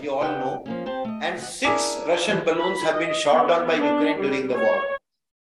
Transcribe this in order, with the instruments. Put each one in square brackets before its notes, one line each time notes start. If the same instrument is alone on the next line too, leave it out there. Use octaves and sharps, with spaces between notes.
[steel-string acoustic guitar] D#4
C#3 G4 B4 F#5 G5
F3 A#3 C#4
C4 G4 C5 A5
A3 D#5
D3 D#5 F#5
[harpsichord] D4 E4 G#4 [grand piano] A#4 G#5 D6
[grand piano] E3 F3
[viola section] B5
D#5
B3
D4
G3
C#5